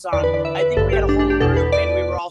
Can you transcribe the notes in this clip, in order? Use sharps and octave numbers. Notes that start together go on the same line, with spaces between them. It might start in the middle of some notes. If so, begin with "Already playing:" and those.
E2 D3 D5
B4
D5
E5
B4
A1 G2 D3 A4
G4
D4
D4
G4
E2 B2 A4
B4
D5